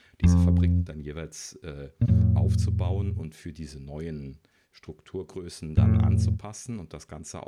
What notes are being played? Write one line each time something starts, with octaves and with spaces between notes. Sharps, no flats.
F2
A#2
F2 A2
F2 A2